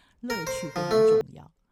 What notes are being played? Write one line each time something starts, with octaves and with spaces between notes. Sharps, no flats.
A#4
C5
F3
A3